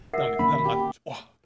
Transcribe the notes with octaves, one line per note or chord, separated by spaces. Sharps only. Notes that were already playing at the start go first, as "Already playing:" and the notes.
A#4 E5 F#5
D#3 A#3 C#4 B5
G4